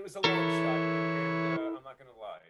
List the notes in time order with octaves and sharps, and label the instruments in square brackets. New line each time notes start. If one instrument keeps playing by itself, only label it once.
[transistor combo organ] E3 C#5 [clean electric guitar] E4 A4 A#4